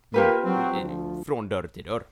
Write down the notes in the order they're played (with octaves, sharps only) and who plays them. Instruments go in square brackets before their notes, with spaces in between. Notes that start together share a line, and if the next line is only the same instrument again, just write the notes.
[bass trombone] A#3 [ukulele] F4 G4 B4 [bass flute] A#4
[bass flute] F#3 [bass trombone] C4
[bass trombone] D2 [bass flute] F3